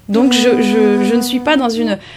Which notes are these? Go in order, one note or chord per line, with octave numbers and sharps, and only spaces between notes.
C#4
B3
D#4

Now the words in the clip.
Donc je, je, ne suis pas dans une.